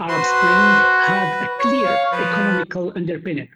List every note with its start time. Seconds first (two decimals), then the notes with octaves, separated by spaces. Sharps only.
0.08 F#4 B4 C5 C6
1.02 B4
1.59 C#5
1.85 F5
2.12 F3 B4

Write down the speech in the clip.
Arab Spring, had a clear economical underpinning.